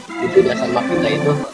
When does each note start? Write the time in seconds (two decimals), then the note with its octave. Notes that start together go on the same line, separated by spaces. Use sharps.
0.09 E4 F5
0.22 F3 E5
0.34 D5
0.41 A3
0.46 E5
0.57 C4
0.73 C4 D5
0.89 F3
1.04 D3
1.21 C4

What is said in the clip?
dibina sama kita itu